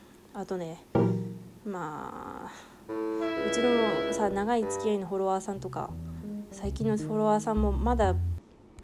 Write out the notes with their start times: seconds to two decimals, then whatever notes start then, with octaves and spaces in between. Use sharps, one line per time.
0.95 A#2 E3 F#3 E4 G4 A#4
2.88 A2
3.22 E4
3.37 C#2
4.62 G2
5.56 C2
5.89 E2
6.23 G#3
6.51 G3
6.64 C#2
6.81 C#3
6.99 D#3
7.57 C2
8.04 F2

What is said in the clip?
あとねまあうちのさ長い付き合いのフォロワーさんとか最近のフォロワーさんもまだ